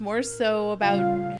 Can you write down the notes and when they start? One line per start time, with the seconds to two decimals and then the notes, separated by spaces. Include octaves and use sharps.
0.16 A#4
0.81 C#3 G3 A3 F4 F5